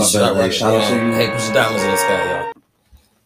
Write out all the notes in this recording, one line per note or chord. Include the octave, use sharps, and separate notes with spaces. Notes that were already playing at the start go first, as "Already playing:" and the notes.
A2 D#3 C#5
C#3 G4 A#4 A#5